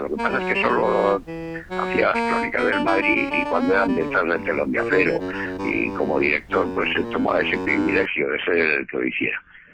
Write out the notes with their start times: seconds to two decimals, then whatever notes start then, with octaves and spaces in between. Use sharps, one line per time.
0.18 A#3
0.29 G3
0.39 F#3
0.54 G3
0.63 A#3
0.68 G3
0.77 E3
0.82 F#3
1.27 E3
1.71 F#3
2.14 A#3
2.57 B3
2.72 D4
2.87 E4
3.01 D4
3.16 C#4
3.31 D4
3.45 D4
3.52 B3
3.60 C#4
3.73 A#3
3.88 G3
4.00 D3
4.10 C#3
4.32 G2
4.75 A#2
4.90 D3
5.05 E3
5.19 F#2
5.33 G2
5.46 F#2
5.58 G2
5.71 F#2
5.85 G2
5.98 F#2
6.51 G2
6.64 F#2
6.79 E2
6.94 F#2
7.04 A#2
7.15 G2
7.27 F#2
7.38 E2
7.52 F#2
7.66 G2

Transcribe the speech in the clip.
Lo que pasa es que solo hacía las crónicas del Madrid y cuando eran detrás del telón de acero. Y como director, pues se tomaba ese privilegio de ser el que lo hiciera.